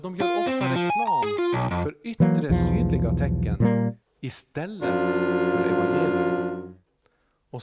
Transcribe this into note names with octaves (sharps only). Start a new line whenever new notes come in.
F4
C4
C3
F3
G#5
A#5
G#4
F4
B1
F2
E3 F#3 A#3
B1 E2 F3
A#2 G3 A#3
F#2 F3 D4 F4